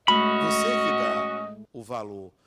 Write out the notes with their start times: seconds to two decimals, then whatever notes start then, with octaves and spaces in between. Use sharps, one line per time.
0.08 A2 G#3 A3 C#4 F#4 D#5 B5